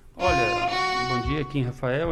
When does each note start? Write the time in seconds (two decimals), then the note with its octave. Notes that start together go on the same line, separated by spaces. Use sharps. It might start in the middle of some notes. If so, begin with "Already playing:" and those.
0.21 F4
0.69 F#4